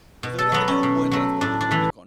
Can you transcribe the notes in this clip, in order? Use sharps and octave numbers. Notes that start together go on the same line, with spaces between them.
B2
A4
F#3 A3 B3
C#4
B2
F#3 A3
A2 D4
D4
E3 A3